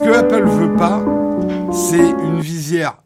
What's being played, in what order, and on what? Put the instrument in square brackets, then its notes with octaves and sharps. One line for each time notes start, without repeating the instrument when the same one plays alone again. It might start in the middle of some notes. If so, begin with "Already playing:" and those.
Already playing: [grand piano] D4
B3
G#3
G#3
D4
F#3
F4
C#4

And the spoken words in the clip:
que Apple veut pas, c'est une visière